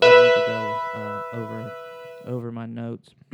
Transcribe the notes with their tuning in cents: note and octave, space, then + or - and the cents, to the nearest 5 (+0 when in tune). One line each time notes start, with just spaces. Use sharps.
B4 +0 E5 +0